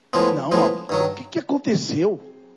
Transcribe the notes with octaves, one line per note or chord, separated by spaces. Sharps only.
A2 F3 G#3 B3
A2 F3 G#3 B3
G2 D#3 F#3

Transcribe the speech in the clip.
Não, mal, o que, que aconteceu?